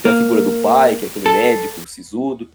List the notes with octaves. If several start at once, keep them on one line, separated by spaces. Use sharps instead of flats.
A#3
A4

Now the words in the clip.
Tem a figura do pai, que é aquele médico, sisudo.